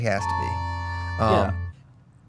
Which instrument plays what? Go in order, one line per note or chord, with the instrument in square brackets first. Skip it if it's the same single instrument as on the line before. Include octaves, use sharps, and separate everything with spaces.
[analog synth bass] F2 [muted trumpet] D5 [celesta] A5 A#5 C#6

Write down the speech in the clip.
He has to be. Um, Yeah.